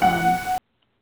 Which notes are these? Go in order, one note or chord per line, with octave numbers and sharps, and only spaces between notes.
F#5